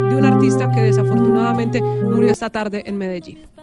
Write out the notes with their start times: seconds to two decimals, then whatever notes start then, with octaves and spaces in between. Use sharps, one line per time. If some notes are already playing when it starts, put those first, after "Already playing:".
Already playing: B2 G4
0.19 G#3 C4
0.64 B2
1.10 F#3 A#3
1.55 B2 G#4
2.01 G3 A#3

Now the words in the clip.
de un artista que desafortunadamente murió esta tarde en Medellín.